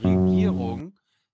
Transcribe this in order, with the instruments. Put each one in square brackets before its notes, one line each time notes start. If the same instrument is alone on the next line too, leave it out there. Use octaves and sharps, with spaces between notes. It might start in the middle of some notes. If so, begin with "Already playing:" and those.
[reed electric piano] F#2